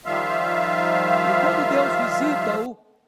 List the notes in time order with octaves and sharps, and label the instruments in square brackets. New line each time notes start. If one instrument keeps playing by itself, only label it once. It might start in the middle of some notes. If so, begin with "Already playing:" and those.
[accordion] D#3 F3 G3 F4 E5 F5